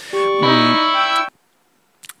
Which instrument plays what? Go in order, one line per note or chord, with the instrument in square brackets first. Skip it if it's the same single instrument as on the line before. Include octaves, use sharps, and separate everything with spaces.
[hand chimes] G4 [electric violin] D5 C#6
[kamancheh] D#4 [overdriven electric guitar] E4 [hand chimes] B5
[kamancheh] G5 E6